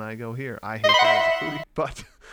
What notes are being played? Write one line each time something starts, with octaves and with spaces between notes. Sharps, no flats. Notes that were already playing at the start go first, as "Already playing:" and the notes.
D#5
C6
B5
F#5
E5